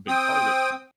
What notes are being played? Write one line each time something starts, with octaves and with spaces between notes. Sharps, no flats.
C4 G5 D#6